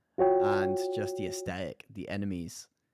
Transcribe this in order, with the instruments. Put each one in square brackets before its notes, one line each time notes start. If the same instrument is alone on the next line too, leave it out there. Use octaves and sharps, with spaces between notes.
[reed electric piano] F4 F#4 C#5 G5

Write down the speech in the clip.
and just the aesthetic, the enemies.